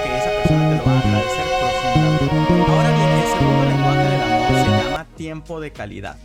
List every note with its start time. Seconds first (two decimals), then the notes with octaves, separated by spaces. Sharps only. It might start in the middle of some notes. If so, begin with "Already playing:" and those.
Already playing: G#4 D#5 F#5
0.45 F3
0.50 D#3
0.86 C3 F#4 C5 F#5
1.04 G#2
1.95 D#3
2.21 C#3
2.31 D#3 A#3 D#4 A#4 C#5
2.49 F3
2.67 D#3
3.40 C#3
3.76 D#4 F#4 C#5 F#5
4.49 C3
4.67 G#2